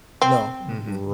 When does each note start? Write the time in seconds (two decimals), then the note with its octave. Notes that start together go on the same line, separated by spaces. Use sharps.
0.22 C4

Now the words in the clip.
no, mm-hmm.